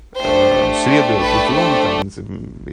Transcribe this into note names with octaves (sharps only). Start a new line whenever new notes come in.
A3 D4 G4 C5
C5
B4
C5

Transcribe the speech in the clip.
э, следуя путем, там,